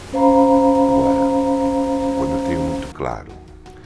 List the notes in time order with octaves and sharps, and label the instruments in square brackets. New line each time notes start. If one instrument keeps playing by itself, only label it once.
[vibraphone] C#4 C5 F5 A#5 B5